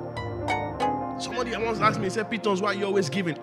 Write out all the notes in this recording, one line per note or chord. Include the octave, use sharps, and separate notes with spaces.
A1 D2 G#2 B5
C#2 A4 F#5 A#5
B3 C4 G#4 G5 C6
C2 C#4 G#6 A6
C3 D#3 C#4 E6